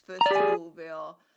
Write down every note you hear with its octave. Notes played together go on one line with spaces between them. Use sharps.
G4 G#4 D5 G#5 A#5